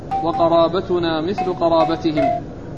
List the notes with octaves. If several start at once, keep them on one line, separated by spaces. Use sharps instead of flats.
G5
G5
F#5
F#5
E5
F5